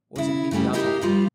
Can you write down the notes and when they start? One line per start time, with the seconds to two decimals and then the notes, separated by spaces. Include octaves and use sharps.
0.16 C#3 E4
0.51 C#3 G3 A3 C#4 G4
0.73 D#4 E4 G4 A#4 D#5 F5
1.01 F3 G3 F4